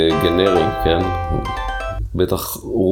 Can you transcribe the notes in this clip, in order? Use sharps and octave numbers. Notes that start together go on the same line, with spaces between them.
E4 G4 C5
E5
E4 G4 C5 G5
G4 C5
G4 C5 C6
A5
G5
E5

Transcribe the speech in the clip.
גנרי, כן? בטח